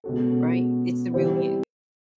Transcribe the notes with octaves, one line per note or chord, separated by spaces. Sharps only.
B2 G#3 C#4 F#4 A4
E3 G3 C4 E4